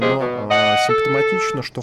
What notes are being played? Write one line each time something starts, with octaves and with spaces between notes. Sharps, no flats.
C#3 F3 G#3 G4 G#4 C5
B2
D#5 F#5
A4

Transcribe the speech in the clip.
но э, симптоматично, что